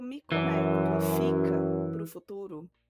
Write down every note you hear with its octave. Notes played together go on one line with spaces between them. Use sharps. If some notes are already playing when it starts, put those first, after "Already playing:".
F#2 E3